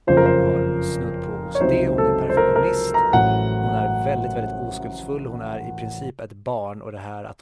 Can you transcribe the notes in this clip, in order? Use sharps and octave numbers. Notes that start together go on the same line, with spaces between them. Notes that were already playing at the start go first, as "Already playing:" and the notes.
F#1 F2 C#3 F3 C5
A#4
C5
C#5
C#2 C3 F#3 C4 D#4 C5
A4
C5
A#4
A#4
A#5
A1 A2 F#3 F#5